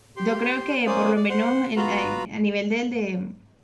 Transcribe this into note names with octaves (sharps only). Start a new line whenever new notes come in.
G4 C6
A#3 C#4 C5 D5 D#6
D5
C5 F#5 C6
B3 F4 F#4 B4 A#5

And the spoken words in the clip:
yo creo que por lo menos eh, a nivel del,